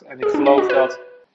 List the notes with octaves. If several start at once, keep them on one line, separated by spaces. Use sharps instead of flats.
G#4
D4
D#5
F#4
B4